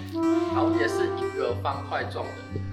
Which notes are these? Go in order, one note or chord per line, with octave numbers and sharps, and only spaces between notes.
E4
F4
E4
F4
G4
G4
A4